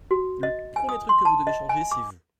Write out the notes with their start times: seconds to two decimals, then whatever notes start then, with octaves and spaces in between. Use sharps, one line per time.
0.11 F#4
0.43 D#5
0.76 G#5
0.89 D#6
1.09 C6
1.25 A5
1.47 D#5
1.69 G#5
1.91 D6